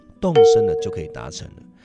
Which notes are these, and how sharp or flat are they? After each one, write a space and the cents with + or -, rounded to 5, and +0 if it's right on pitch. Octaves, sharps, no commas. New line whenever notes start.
A#4 -35 F#5 +0